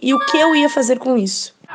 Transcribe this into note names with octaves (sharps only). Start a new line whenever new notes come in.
D6
C#5
A#5